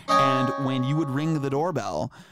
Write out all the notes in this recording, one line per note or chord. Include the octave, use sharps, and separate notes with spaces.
C#4 D#5 G5 G#5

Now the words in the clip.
And when you would ring the doorbell,